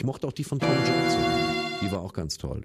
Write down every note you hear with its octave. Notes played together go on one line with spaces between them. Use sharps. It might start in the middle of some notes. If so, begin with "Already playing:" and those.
D#2 B2 E3 F#4 D5 F5